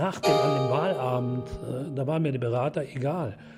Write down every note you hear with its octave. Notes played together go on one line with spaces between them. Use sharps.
D#4 G4 G#4 A#4 F5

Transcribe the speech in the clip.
nach dem, an dem Wahlabend, äh, da waren mir die Berater egal.